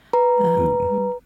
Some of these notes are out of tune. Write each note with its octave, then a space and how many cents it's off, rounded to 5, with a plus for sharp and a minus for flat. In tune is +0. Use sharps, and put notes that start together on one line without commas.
B4 +0 A#5 +0